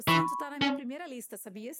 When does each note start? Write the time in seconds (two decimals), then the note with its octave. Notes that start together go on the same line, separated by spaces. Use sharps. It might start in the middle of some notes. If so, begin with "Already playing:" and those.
0.08 E3 B5 C#6
0.62 C#4